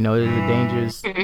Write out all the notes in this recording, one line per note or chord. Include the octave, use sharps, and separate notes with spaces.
G2 E3